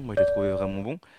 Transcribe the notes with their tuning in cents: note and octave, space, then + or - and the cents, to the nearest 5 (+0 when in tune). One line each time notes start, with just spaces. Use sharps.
D5 -25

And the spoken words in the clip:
Moi, je l'ai trouvé vraiment bon.